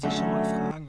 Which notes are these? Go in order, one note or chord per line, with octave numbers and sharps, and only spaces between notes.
D3 F#3 A3 C#4